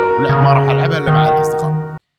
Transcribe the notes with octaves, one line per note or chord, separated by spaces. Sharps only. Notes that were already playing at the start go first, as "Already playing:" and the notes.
Already playing: F#4 A#4
C#3
D#3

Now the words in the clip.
ولا ما راح ألعبها إلا مع الأصدقاء.